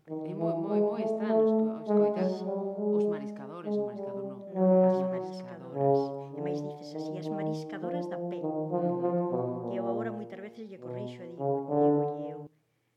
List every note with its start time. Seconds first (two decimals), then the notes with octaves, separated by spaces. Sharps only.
0.09 D#3
0.38 E3
0.69 G#3
0.98 A3
1.27 A3
1.88 G#3
2.17 F#3
2.47 G3
2.77 G#3
3.65 G#3
3.95 G3
4.55 F#3
5.74 C#3
6.34 D3
6.93 D#3
7.23 D#3
7.82 F3
8.11 F3
8.42 D#3
8.71 F3
9.02 F3
9.31 B2
9.61 A#2
10.80 B2
11.39 C#3
11.69 D3